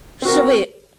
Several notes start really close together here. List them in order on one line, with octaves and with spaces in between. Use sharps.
C4 F#4 A#4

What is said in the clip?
是为